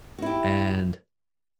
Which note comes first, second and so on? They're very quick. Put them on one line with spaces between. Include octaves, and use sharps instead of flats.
F#4 E4 G4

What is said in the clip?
And